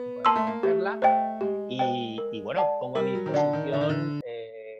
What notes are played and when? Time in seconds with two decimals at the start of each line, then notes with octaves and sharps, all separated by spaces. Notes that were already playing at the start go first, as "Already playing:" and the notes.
Already playing: B3
0.25 A#3 A5 C6 E6
0.36 A3
0.47 A#3
0.63 A3 G4
1.02 A3 C5 D#5 G5
1.41 G#3 G4
1.79 C5 D#5 G5
2.18 A#4
2.56 D5 F#5 A5
2.95 G3 A#4
3.15 F#3
3.26 D#3
3.34 D3 D5 F#5 A5
3.53 D#3
3.72 D3 E5
3.81 D#3
3.89 D3